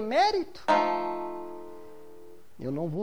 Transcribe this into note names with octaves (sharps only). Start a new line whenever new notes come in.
F3 A3 D#4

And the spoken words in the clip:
mérito? Eu não vou